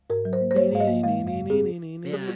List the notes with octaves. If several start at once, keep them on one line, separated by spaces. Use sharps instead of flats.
G#2 A#4
F#3
C5
A#3
C5
A#3 C#5
G#2 F5
D#5
A#3
G#3 F5
F#2
F5
C#3
C4 G#4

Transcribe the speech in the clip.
Vean,